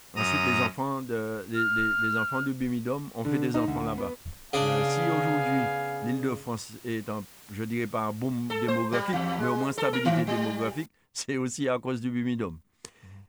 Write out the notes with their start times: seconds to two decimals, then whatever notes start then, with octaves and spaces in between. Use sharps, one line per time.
0.16 F#2 A#5 D#6
1.56 F6
3.25 D3
3.54 D#4
3.68 D2
3.98 B3
4.53 C#3 B3 D4 F5 G#5
8.50 A4
8.68 C5
8.92 G3
9.13 E2
9.38 G#3
9.78 A4
9.93 A#4
10.05 D#3
10.27 G3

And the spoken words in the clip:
Ensuite, les enfants, de, les, les, enfants du bimidum ont fait des enfants là-bas. si aujourd'hui, l'île de France est, un, je dirais pas un boom démographique, mais au moins stabilité démographique, c'est aussi à cause du bimidum.